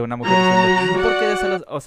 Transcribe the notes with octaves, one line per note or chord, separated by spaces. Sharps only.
F#3 F#4 A#5
F#4 D5 F#5